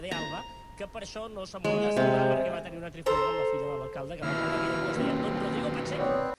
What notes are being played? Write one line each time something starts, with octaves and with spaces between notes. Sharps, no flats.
A#5
G#3
C3
A4 C5 A#5
D#2 B2 E4 E6 F6
A#3 C4 C#4
B3 C4 C#5 D5